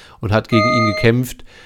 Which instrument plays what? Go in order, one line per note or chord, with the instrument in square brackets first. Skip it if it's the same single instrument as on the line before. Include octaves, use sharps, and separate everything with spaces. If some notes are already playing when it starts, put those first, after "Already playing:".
[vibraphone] D#5 [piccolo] D#6 [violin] C7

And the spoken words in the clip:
und hat gegen ihn gekämpft.